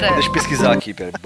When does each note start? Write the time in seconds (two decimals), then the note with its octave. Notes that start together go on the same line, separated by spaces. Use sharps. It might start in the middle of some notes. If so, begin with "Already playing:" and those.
Already playing: G1 F2 F3 A#3 C5
0.08 C6
0.59 D3 G3 C4 A#5